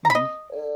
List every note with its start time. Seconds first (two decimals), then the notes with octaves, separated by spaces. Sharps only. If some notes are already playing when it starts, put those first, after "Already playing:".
0.05 A#5
0.10 B5
0.15 D#5